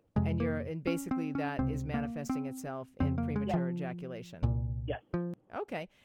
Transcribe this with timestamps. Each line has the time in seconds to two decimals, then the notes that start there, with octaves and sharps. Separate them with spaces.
0.16 F2 C3 G#3
0.40 A#3
0.87 C#4
1.11 C4
1.35 C#4
1.59 C#2 C3 C4
1.94 A#3
2.29 C4
3.00 F2 C#3 C4
3.18 A#3
3.36 G#3
3.54 F3
4.43 C2 A#2
5.14 F3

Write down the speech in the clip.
And you're and basically that is manifesting itself in premature ejaculation. Yes. Okay.